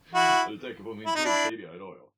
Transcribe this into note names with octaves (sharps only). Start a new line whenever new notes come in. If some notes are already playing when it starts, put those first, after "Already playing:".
E4 F#4
E4
D#4
D4 E4